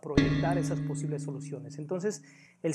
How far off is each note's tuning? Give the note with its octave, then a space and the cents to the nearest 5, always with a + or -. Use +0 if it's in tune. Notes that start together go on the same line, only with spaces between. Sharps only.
D3 +35 C#4 -10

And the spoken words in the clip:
proyectar esas posibles soluciones. Entonces, el